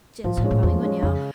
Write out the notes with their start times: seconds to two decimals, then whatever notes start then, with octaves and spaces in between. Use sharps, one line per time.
0.24 G#2 F3
0.37 A2
0.44 G#3 C#4
0.51 A2
0.63 E2 F3
0.82 G#3 C#4
1.02 F2 C#3